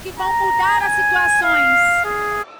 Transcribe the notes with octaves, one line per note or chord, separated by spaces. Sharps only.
A#5
G#5
F5
G#4